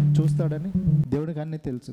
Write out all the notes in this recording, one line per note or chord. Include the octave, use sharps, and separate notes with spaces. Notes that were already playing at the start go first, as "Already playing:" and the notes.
Already playing: D3 F#3
F#3
D3 E3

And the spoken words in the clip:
చూస్తాడని? దేవుడికి అన్నీ తెలుసు.